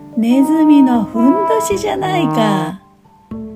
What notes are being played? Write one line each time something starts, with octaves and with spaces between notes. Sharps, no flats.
D#4
E4
D#3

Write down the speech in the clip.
ネズミのふんどしじゃないか。